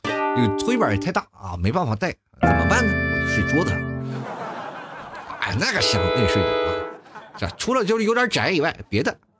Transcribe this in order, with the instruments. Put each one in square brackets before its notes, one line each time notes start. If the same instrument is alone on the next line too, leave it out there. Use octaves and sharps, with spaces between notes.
[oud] D4 G4 D#5
[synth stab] E2 [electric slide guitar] C3 A3 [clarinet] D5 [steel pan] F5 G#5
[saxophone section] D#4 E4 G#4 A4 B4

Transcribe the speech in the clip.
这个搓衣板也太大啊，没办法带，怎么办呢？我就睡桌子上。哎，那个香，那个睡的啊，这除了就是有点窄以外，别的